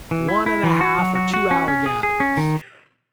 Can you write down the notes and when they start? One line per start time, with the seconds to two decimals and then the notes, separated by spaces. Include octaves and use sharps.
0.11 E3
0.29 E4
0.46 E4
0.63 E3
0.81 F#4
0.99 F#3
1.15 F#4
1.34 F#4
1.51 C#4
1.68 C#4
1.86 G#4
2.03 G#4
2.20 C#4
2.37 D#3